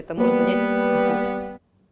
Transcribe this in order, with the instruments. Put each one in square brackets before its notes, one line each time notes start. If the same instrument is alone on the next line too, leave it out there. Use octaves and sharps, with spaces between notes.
[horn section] G3 B3 [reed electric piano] A#3 B4